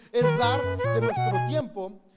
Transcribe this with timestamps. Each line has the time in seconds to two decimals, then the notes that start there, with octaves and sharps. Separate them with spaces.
0.21 D#3 B4
0.29 A#4
0.37 B4
0.43 G#2
0.64 F#2
0.78 B4
0.84 A#2 C#5
1.01 A#4
1.10 G#5
1.16 B2 F#5
1.33 G#5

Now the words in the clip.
es dar de nuestro tiempo,